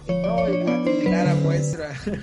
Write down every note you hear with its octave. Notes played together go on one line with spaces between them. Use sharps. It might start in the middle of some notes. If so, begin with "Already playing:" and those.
F3 C#5
F3 D5
C#5
D4 C#5
B3 D5
D4 C5
F#3 B4
D3
D3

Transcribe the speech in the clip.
no, y, la y, clara y, muestra.